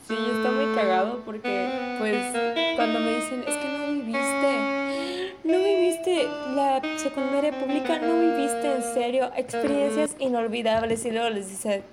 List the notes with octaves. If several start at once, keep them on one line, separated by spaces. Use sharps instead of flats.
A3
B3
C4
B3
B3
A#3
E4
D#4
D4
C#4
E4
D4
D#4
C#4
C4
C4
B3
A#3
A#3
A3
G#3
A3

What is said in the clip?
Sí, está muy cagado porque, pues, cuando me dicen, es que no viviste, no viviste la secundaria pública, no viviste en serio experiencias inolvidables y luego les dice,